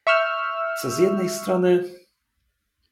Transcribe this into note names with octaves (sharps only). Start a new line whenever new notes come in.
E5 C#6 E6 F6 G6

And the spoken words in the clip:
Co z jednej strony